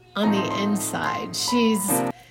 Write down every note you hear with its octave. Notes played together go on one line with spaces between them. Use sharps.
A2 F3 A3 C4 D#4 A#5
C6
C6
C6
B5
C3 F3 A#3 D4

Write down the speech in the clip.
on the inside. She's